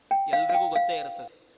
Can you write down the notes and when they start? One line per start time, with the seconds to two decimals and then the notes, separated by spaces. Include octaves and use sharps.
0.11 G5
0.33 F5
0.49 F5
0.54 G5
0.75 F5